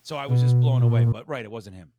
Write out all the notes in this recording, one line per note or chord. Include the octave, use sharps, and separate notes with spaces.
B2
A#2